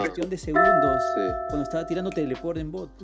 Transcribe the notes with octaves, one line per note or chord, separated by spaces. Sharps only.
F#4 G4 E5 F5 E6 A6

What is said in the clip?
cuestión de segundos. Cuando estaba tirando teleport en bot.